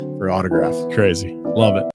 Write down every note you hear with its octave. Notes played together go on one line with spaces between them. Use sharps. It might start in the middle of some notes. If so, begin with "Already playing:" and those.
Already playing: D3 F#3 C4 C5
E3 B3 E4
E3 B3 E4 D5
E5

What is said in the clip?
for an autograph Crazy. Love it.